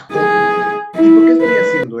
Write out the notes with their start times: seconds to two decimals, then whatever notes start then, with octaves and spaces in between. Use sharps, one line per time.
0.13 G#4
0.95 E4
1.41 B4